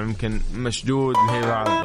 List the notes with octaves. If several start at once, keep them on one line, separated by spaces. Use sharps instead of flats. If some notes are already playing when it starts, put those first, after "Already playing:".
B5
D4
C3
E4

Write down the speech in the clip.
ممكن مشدود لبعض